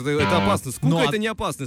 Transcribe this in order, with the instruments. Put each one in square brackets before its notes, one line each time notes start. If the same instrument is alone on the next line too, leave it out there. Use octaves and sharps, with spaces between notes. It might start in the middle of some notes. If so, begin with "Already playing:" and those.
[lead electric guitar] G2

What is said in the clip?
Это, это опасно. Скука Но это от- не опасно.